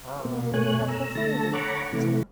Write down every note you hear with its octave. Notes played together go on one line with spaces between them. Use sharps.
B2 A#3
B2 A3 C#5 G#5 F#6
A#5 E6
D3 A3 A4 A5 A#6
C#5 F#5 A#5 B5 C#6 D6
C3 E3 A3